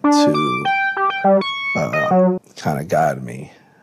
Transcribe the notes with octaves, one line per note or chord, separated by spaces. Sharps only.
D4
D6
G5
G4
G5
G3
C#6
D#5
F#3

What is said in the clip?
to uh, kind of guide me.